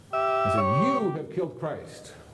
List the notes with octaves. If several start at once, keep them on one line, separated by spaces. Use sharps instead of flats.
G4 E5
G4 C#5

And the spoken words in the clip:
and said, You have killed Christ,